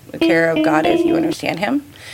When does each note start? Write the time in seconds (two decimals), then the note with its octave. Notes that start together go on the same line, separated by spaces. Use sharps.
0.21 E4
0.56 D#4
0.84 F4
0.90 E4
1.08 E4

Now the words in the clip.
the care of God as you understand Him.